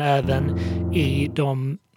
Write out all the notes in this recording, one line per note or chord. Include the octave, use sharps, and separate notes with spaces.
F2 A2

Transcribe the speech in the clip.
även i de